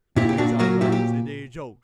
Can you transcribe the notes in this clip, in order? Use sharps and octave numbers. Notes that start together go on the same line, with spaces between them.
A#2 E4 G4
G4
A#2 D4 F#4
F#3 F#4 A#4
A#2 E4 G4
G4